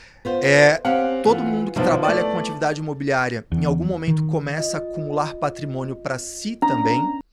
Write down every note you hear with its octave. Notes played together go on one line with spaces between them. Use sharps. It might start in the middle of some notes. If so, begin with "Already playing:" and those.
B3 F4 C5
C4 C#4 G4 F5 F#5
E3 F4
F1 B1 F3 B3 E4 F#4
A3 D5
E2
D#3
F4 D#5
B3 C#4 D4 A#5